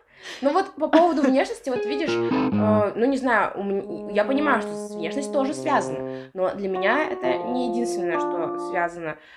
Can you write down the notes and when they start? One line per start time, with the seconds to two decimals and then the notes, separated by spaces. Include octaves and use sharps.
1.76 G#4
2.08 F4 A#4
2.31 C4 D#4 E4 A4 B4
2.52 G#2 G#3
3.85 G#3
4.89 G#3
5.51 C3
6.75 F#4
7.24 F3
8.14 D4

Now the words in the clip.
Ну вот по поводу внешности, вот видишь, э, ну не знаю, у ме- я понимаю, что с внешностью тоже связано, но для меня это не единственное, что связано.